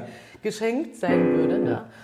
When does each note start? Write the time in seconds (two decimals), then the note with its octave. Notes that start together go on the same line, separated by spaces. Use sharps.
1.08 C4 D4 F4 G#4 B4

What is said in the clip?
sie geschenkt sein würde. Ne? Ja.